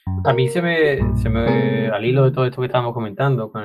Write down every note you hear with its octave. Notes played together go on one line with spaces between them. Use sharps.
F#2
A#4
B1 G2 A#2
C3 G#3 B3 G#4 A#4
D#3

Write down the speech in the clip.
A mí se me, se me, al hilo de todo esto que estábamos comentando con